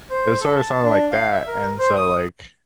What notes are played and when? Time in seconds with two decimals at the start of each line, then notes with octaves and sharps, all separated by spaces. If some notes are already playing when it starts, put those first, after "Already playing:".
0.10 C5
0.41 A4
0.56 A5
0.83 D4
1.11 F5
1.32 E5
1.47 A#4
1.78 C5
1.96 D#6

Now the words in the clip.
It was sort of something like that, and so like.